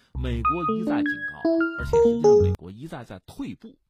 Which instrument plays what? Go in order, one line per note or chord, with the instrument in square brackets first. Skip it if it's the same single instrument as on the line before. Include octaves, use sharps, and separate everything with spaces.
[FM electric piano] C2
D#6
A3
D4
G#6
E4
F6
C#2
A#4
A#3
G#4
F#2